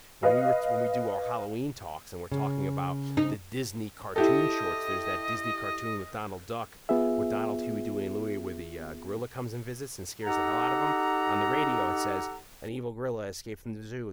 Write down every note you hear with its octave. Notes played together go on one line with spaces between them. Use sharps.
B4 D#5 F5
C#3
D#4
E4 G4 A4 D#5
B3 F4 G#4 E5
D#4 G4 A4 F#5 A#5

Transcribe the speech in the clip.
when we were when we do our Halloween talks and we're talking about the Disney cartoon shorts. There's that Disney cartoon with Donald Duck, where Donald, Huey, Dewey, and Louie, where the uh, gorilla comes and visits and scares the hell out of him. On the radio, it says an evil gorilla escaped from the zoo.